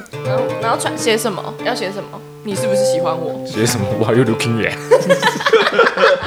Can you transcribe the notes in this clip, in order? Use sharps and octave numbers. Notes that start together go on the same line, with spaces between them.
D3 D4
C3 C4
D3 D4
D#3 D#4
D3 D4
D3 D4
D#3 D#4
D#3 D#4
D3 D4
D3 D4
D4
C3 C4
D3 D4
B2 B3
C3 C4
D#3 D#4
F2 F3
C3 C4
D3 D4
D3 D4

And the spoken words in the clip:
嗯，然后传写什么？要写什么？你是不是喜欢我？写什么？Why you looking at？